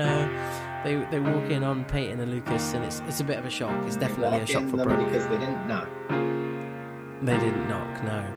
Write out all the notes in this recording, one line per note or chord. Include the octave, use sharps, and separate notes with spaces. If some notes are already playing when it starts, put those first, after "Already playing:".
F2 C3 F3
C#3 G#3 D#4
F2 D#3 A#3
C3 G3 A#3
F2 C3 F3 G#3
C#3 F3 A#3 F4 G#4
C2 C3 F3 A#3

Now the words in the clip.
Uh, they, they walk in on Peyton and Lucas, and it's it's a bit of a shock. It's definitely a shock for them Brooke. because they didn't knock. They didn't knock, no.